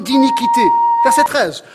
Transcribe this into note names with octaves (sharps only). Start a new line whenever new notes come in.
A#5
A#5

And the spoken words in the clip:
d'iniquité. Verset 13.